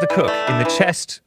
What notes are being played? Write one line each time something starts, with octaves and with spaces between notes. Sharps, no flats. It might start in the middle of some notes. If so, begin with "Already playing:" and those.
Already playing: D5
E3
A3
D4
E3